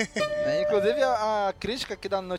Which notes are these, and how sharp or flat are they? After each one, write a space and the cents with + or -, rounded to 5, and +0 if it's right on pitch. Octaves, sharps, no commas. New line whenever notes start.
D5 +35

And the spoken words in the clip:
Né? Inclusive, a, a crítica aqui da,